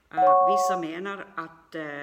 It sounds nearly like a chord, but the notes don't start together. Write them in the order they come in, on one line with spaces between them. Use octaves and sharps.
F#5 C#5 C#6